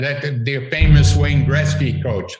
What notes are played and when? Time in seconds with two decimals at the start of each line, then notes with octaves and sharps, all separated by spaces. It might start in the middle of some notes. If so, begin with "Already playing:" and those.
0.81 F#2 D3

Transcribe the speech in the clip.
that the famous Wayne Gretzky coach.